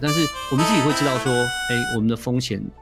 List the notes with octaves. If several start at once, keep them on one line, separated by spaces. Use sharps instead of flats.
D5
C5
D#4 E4 A4
C4 E4
A3
F#5